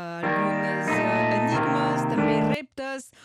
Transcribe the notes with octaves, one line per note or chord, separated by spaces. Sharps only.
D#3 G3 A#3
A#2 A3 D#4
C3 D#3 A#3
D#3 A3 D4